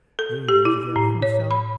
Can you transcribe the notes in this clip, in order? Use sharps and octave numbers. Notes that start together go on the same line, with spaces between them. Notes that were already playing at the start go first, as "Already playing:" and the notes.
A4
G4
E4
A2
C#5
B5